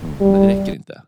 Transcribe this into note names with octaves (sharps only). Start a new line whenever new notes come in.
G3